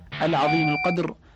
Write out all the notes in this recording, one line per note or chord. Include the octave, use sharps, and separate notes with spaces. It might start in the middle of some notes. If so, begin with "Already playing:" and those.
D2
F#5 D7